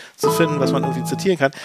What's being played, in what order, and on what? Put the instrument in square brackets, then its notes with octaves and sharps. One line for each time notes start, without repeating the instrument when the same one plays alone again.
[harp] A1 E3 G3 [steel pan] A4 [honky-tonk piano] B5 D#6
[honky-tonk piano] A3 C4 E4 [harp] D6
[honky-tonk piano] G#5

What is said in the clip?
zu finden, was man irgendwie zitieren kann.